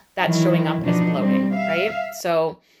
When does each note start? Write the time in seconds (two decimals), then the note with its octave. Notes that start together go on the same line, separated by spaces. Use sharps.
0.22 D#3 E3 F#3 E4
0.83 B2 F3 D4 D#4
1.16 G3 C4
1.52 E5 F5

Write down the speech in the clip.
that's showing up as bloating, right? So